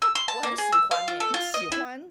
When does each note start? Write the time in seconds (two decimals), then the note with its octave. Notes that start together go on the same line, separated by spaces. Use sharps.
0.02 E6
0.15 C6
0.28 A5
0.43 A#3
0.58 G#4
0.72 E6
0.91 F5
1.08 F4
1.20 A4
1.34 F4
1.54 D#5
1.72 E4